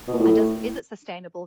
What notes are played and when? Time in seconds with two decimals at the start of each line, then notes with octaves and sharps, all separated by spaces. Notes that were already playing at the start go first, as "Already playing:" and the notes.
0.08 B2
0.13 A#2
0.19 A2